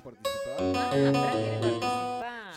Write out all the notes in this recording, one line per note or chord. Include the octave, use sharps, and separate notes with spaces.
C#5
F#2
B3
C#3
B3
A2
A#2
B3